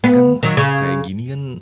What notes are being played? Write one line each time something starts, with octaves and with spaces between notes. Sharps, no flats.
B3
D#3 F#3
C#3